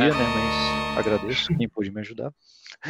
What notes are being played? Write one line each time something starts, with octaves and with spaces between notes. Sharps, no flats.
D2 A#4 D#5 A5 C#6